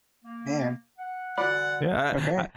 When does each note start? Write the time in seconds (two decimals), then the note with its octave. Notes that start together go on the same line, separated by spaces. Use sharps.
0.24 A#3
0.98 F#5
1.38 D3 E3 G3 F#4 D5 F#5 B5